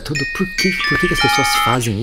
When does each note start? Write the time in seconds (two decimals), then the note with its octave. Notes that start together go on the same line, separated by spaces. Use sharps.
0.15 A#6 D#7
0.58 G6 B6 C#7 D7
0.80 D6 A6
1.17 G#5 F6 A#6 D7 G7
1.33 D#6 C#7
1.55 D#6 E6 C7 G7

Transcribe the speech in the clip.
tudo. Por que, por que, as pessoas fazem